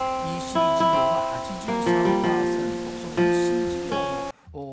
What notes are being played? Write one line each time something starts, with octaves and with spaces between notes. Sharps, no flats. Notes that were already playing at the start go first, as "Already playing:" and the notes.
Already playing: C4
E4
E4
C4
A#3
F3
G3
F3
F3
C#4